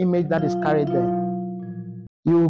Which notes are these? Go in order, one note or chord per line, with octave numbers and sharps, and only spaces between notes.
B2 F#3
F4 F5
E4 E5
B2 F#3 F4 F5
A#2 F3